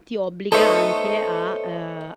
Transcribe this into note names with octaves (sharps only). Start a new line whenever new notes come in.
A3 B3 D#4 A4 C5 C#5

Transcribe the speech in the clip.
ti obbliga anche a, ehm,